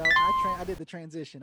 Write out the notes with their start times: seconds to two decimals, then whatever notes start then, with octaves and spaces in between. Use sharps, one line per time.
0.05 B6
0.11 A6
0.16 C6